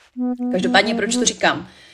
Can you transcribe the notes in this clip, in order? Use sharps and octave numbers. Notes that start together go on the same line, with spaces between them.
B3
B3
B3
A#3
A#3
B3